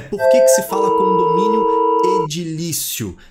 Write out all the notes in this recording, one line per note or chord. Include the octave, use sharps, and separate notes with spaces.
C5 E5 A5 G6
E4 A4 A#4 A#5 B5